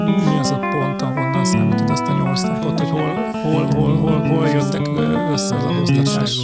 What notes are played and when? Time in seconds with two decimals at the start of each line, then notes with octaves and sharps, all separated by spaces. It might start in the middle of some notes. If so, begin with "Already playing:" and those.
Already playing: G#3
0.08 G3
0.27 C4
0.45 G3
0.63 F4
0.81 G3
0.99 C4
1.17 E4
1.35 F#3
1.53 A2
1.72 B3
1.90 E4
2.08 F#3
2.26 F#4
2.44 A3
2.62 E3
2.80 C#4
2.99 F#4
3.17 A3
3.34 A3
3.53 C#3
3.70 C#2
3.89 E3
4.07 A3
4.25 C#3
4.44 D4
4.61 G3
4.80 D3
4.98 A#3
5.15 D4
5.34 G3
5.52 B3
5.70 F3
5.89 C#3
6.07 G#3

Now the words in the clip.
mi az a pont, ahonnan számítod azt a nyolc napot, hogy hol, hol, hol, hol, hol jöttek össze az adóztatás.